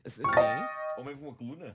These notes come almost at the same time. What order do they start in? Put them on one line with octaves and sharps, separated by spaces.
C#6 F6 A6 D#5 G5